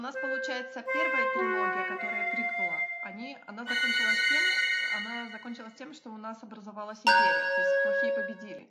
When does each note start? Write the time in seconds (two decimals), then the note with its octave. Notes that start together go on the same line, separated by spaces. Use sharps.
0.13 C5
0.86 C5
1.35 F#4
1.98 F5
3.69 F#6 A#6 C7 C#7
7.07 C#5 A#5 F#6 G6